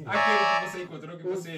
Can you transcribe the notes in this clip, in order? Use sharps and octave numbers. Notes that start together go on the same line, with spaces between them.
C#5 D5 E5 G#5 A#5